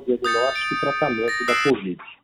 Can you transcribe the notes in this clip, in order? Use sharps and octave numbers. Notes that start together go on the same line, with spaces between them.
D#6 G6 A6 C#7
D7
A6 A#6
D#6 E6 F#6 C7 D7 E7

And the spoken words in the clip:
diagnóstico e tratamento da Covid.